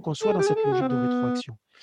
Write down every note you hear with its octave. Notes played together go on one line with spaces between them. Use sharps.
A4
G#4
G4
G#4
A4
G#4
F#4
C4
B3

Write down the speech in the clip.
qu'on soit dans cette logique de rétroaction.